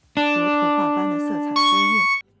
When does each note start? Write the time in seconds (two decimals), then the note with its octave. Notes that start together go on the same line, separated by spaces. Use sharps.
0.17 D4
1.56 C#6